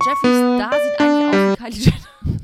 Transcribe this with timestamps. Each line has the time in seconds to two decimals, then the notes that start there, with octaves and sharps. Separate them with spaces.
0.01 C#6
0.24 B3
0.72 D5
1.00 D4
1.33 G3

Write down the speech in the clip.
Jeffree Star sieht eigentlich aus wie Kylie Jenner.